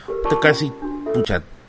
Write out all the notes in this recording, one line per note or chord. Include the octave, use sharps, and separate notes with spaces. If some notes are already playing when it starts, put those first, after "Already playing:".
G4 A#4 B4
F4 A#4 D5 A5 C#6 D6
C#4
D4 F#4
F4 A4 E5